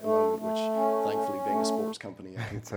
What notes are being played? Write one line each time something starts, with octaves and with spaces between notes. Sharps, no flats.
A3
A3
C#4
C#4
A3